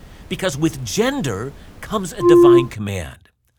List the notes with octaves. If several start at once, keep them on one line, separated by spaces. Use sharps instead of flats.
F4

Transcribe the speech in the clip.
Because with gender comes a divine command.